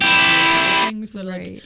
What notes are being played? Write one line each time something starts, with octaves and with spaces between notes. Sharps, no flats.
E4 G4